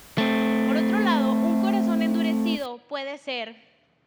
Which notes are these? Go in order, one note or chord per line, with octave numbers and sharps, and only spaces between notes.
A3 C4